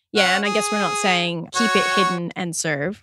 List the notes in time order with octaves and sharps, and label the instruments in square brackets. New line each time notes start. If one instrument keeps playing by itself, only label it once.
[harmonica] C#4 F#5
G#4
F#4 C#5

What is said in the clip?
Yeah, and I guess we're not saying keep it hidden and serve.